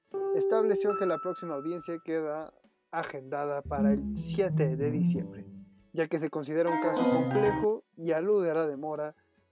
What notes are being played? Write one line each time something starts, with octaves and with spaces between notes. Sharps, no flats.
G4
E6
D#2
G#3
C#2
E3
D#3
G1
B2
F3
G2
D#4 F5
C5 G#5 A5
B3 C4 B4 D#5 F5
C3
G4 B4
D2 D#4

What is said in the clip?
estableció que la próxima audiencia queda agendada para el 7 de diciembre, ya que se considera un caso complejo y alude a la demora